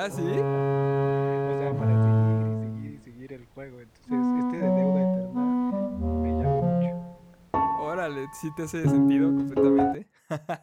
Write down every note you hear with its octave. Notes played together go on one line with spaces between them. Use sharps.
C#3
A2
B3
F#3
B3
G3
D#2
C#3
F3
A5 C#6
C#3 C#4
C#4 G#4 C5
F#5